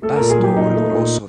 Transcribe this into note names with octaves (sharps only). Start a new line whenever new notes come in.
A3 A4
A#2 A#4
G#4
F#3 G4
A#2 D#4
A3
A#2